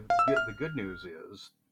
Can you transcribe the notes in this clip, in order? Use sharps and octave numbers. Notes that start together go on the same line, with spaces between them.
F5
E6
E5
F6